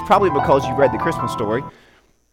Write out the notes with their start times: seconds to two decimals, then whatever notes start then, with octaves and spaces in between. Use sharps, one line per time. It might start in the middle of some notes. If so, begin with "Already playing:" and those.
Already playing: E2 A5 C6
0.13 E1 B5
0.21 C6
0.30 G5 B5
0.39 E1 F#5 A5
0.63 D3 E5 G5
0.82 F#5 A5
0.89 E2
1.01 B5 D6
1.13 E1
1.19 C6 E6
1.38 B2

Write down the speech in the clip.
probably because you've read the Christmas story.